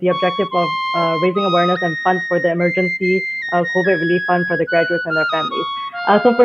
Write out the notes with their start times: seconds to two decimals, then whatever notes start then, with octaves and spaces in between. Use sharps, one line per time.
0.10 C#6
0.51 C6
1.35 D#6
1.76 A#6
2.59 C7
3.02 C7
3.42 A#6
3.63 A#6
3.85 G#6
4.67 F#6
5.10 F6
5.29 D#6
5.51 C#6
5.93 F5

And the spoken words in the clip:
the objective of uh, raising awareness and funds for the emergency uh, COVID relief fund for the graduates and their families. Uh, so for